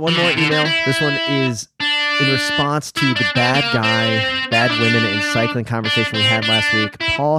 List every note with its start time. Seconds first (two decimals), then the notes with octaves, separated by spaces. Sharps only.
0.07 E3
0.15 D3
0.22 C3
0.37 D3
0.51 C4
0.65 E4
1.80 D4
2.97 E4
3.16 D4
3.35 C4
3.54 A#3
3.83 C4
4.52 F4
4.60 E4
4.69 D4
5.85 D4
6.14 C4
6.42 D4
7.01 E4